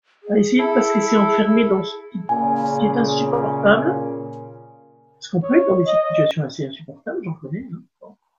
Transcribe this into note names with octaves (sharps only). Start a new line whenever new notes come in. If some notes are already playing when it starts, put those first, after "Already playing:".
G#4
E4 A4
A#2 C#3 G#5
C#5
D#5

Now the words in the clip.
à essayer de pas se laisser enfermer dans ce qui qui est insupportable, parce qu'on peut être dans des situations assez insupportables, j'en connais, hein.